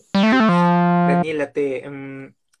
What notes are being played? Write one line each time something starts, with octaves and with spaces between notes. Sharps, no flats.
G3
A3
C4
A3
F3